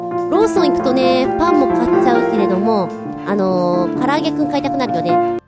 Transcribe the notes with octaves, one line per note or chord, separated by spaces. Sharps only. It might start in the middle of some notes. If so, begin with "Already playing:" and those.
Already playing: A#2 F3 F4
A#2 F4
A2 E4
F3 F4
A2 F4
A#2 F4
G3 G4
G3 F4
F3 E4
F4
A2 G4
A2 A#4
A3 F4
A#2
A3
D3
A#3
D3
A3 E4
D3
D3
A#2
A#2
A#2
A#2 F4